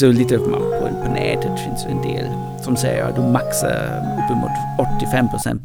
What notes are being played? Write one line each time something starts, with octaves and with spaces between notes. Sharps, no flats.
C3 F#4
G#4
F#3 A#4
F5
F#5
C3 G#5
F#3
C3
F#3
C3 F5
C#5
F#3 D#5
D#5
C#3 F5
F#5
G#3 F#5
G#5
C#3 G#5
F#5
G#3 G#5
F#5